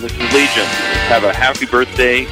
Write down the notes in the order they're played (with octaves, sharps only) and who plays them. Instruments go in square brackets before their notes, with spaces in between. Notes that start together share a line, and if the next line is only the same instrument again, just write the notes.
[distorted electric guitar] G3 F4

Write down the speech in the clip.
this is Legion. Have a happy birthday.